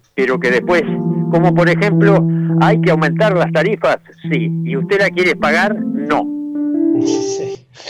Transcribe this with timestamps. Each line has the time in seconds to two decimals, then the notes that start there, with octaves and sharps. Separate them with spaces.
0.18 G3
0.33 F3
0.48 G3
0.62 A#3
0.76 G3
0.88 F3
0.98 E3
1.10 F3
1.35 E3
1.92 E3
2.50 E3
4.24 E3
4.72 G3
4.81 F3
5.01 F3
5.20 G3
5.40 A3
5.60 A#3
5.78 C4
5.97 D4
6.55 D4
6.74 E4
6.95 G4
7.07 A4
7.14 G4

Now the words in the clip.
pero que después, como por ejemplo, hay que aumentar las tarifas, sí, y usted la quiere pagar, no. Sí,